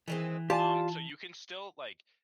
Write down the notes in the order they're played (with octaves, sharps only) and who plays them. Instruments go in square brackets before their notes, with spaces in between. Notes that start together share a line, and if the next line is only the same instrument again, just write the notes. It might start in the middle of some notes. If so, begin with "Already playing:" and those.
[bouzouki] D#3 G#3 C4 [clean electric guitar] E3
[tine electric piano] F4 [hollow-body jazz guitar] G4 D5 G#5 [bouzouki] A5